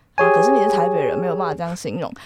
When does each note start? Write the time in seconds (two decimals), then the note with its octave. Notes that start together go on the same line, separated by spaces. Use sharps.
0.18 G4 G#4 C#5 G#5